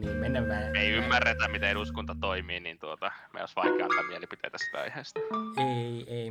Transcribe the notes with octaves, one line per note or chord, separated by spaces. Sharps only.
D#2 A#3 C5
D#4 F4 F#4 B4
D6 D#6 F6 G#6 C7 C#7
A#6
A4
A3 D6
G#5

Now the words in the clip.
niin mennään vähän... Ei ymmärretä, miten eduskunta toimii, niin tuota, me olisi vaikea antaa mielipiteitä sitä aiheesta. Ei, ei,